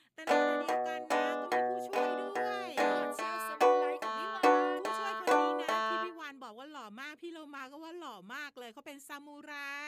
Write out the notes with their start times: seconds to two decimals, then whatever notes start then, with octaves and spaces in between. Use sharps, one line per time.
0.27 G#3 B3 D4
0.68 B2
1.10 G#3 B3 D4
1.52 B2
1.93 G#3 B3 D4
2.35 B2
2.77 G#3 B3 D4
3.19 A3
3.61 D4 F#4 B4
4.02 A3
4.43 D4 F#4 B4
4.85 A3
5.27 D4 F#4 B4
5.68 A3